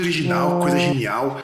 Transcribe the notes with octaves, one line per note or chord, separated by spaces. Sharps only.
F3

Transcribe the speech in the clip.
original, coisa genial.